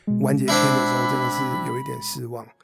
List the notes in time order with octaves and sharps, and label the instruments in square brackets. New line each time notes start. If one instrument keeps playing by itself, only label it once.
[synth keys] B2 G#3
[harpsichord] C4 D4 E4 [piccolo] B5